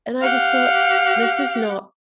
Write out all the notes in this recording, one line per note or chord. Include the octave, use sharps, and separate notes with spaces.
G4 F5 F#5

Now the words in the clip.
And I just thought, this is not